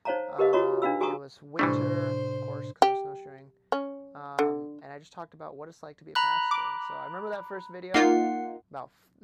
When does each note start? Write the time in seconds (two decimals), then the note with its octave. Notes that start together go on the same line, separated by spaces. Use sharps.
0.05 D#4 C5 C#5 F5 A5 A#5
0.38 G4 A#4 B4 D#5 F5
0.53 F4 F#4 C#5 D#5 A#5 C#6
0.82 D4 D#4 B4 F5 B5 E6
1.00 F#4 G#4 G#5 A#5 C#6 D#6
1.59 A2 C3 E3 G3 A3 D4 C5 C#6
2.82 G4
3.72 C#4
4.39 D3
6.15 A#5 B5 F#6
6.51 D6
7.94 A#3 D#4 F4 F#5 C7